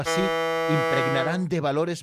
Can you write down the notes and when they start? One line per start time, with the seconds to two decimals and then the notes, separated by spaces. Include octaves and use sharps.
0.06 E3